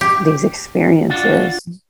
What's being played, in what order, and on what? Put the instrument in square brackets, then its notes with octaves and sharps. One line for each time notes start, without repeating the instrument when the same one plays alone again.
[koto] G4
[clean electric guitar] D4 F4 F#4